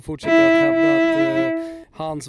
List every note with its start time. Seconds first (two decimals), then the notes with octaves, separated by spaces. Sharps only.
0.25 E4
0.73 E4